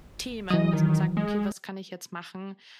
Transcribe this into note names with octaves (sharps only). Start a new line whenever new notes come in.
E3 F#3 D#5
D#3
G#3